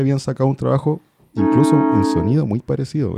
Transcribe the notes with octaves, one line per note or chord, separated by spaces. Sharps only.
A3 C#4 D#4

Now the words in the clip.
habían sacado un trabajo incluso en sonido muy parecido.